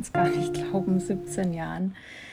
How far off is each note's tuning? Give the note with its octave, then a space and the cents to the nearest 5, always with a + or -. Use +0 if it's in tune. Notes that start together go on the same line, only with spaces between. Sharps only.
D3 +5 F4 +10 F5 +0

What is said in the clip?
es gar nicht glauben, 17 Jahren.